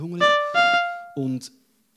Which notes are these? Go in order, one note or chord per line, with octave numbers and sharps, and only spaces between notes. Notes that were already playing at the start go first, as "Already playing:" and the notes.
D5
F5